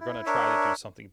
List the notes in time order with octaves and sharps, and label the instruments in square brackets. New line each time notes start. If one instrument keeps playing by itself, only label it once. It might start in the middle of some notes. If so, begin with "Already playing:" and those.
Already playing: [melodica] E4
D4 A#4 C#5 E5